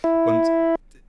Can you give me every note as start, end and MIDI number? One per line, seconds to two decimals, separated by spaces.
0.04 0.75 64